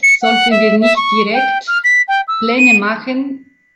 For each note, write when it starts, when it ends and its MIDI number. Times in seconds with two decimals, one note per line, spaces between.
0.03 0.14 97
0.22 0.48 78
0.50 0.75 76
0.81 0.96 76
0.96 1.21 85
1.33 1.58 79
1.67 1.78 89
1.84 2.02 95
2.08 2.21 79
2.28 2.53 88
2.57 2.75 99